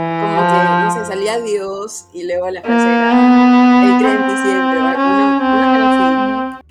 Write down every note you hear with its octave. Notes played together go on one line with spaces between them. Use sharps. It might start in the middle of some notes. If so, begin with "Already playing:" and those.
Already playing: E3
F3
A#3
B3
C4
C#4
C4